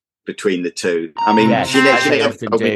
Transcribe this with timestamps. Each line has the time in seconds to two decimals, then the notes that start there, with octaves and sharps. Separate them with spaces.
1.18 A#5
1.38 C3
1.74 C4 G4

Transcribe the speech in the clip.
between the two. I mean, Yes, she, she never- often do.